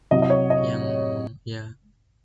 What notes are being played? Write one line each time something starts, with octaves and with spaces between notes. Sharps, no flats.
C2 C3 F#3 D#5
D#5
C#5
D#5